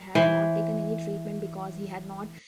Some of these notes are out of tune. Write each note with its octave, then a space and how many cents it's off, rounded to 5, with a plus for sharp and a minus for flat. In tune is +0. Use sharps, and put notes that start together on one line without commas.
E3 +0 C5 +0